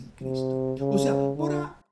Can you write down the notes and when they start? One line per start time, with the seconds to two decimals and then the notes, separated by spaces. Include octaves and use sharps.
0.21 C3
0.79 C#3
1.37 D3